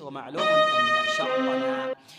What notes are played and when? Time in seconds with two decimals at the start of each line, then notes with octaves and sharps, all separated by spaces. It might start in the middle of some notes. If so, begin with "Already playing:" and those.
0.38 D#5
1.26 C4